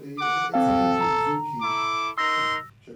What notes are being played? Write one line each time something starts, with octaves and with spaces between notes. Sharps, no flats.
F#5 D6
C4 A4 F5
A#5
E4 A4 D6
D#4 A#4 C6 E6 A#6